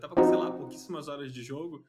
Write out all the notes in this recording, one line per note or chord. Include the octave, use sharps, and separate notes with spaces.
F3 C4 D#4 F#4